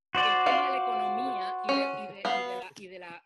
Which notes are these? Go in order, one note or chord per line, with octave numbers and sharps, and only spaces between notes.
F#4 C5 D5
F4 F5
C#4
B3 F5